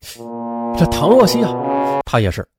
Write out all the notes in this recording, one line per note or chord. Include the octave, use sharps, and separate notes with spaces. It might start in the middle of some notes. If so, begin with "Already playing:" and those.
A#2
B2
C#3